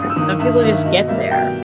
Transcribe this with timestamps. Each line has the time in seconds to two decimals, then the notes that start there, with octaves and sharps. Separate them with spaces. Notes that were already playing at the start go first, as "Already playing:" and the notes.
Already playing: G2 D#6
0.10 E6
0.16 D#3 A#3 D#6
0.39 G2 E5
0.62 D#3 A#3 E5
0.85 B2 D#5
1.08 G3 A#3 E5
1.31 B2 G5